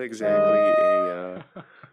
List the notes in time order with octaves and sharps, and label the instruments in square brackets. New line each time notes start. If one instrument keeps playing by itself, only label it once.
[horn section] G2 D#3 G#3 D#5